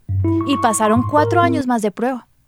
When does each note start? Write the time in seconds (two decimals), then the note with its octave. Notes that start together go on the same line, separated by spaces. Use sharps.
0.09 G2
0.24 E4
0.41 C#6
0.53 C#6
0.84 C6
0.96 G#2
1.18 A#4
1.43 C4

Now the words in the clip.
Y pasaron cuatro años más de prueba.